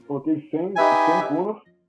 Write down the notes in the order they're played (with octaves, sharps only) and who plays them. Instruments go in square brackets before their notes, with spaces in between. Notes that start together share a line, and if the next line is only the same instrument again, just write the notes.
[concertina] D#4 G4 B4 E5 G#5